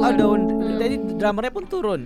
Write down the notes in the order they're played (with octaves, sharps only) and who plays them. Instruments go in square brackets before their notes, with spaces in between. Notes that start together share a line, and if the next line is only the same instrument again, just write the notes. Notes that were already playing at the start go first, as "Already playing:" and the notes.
Already playing: [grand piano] A3 C#4
A3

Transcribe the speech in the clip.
Oh daun. Hmm. Jadi drummernya pun turun.